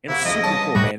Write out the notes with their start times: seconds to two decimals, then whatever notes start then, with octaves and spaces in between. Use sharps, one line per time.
0.09 C3 A#3 E4 F#4
0.25 F2 G#2 F3 D#5
0.44 G2 C#4 A5
0.75 A2 G3 F#4 G5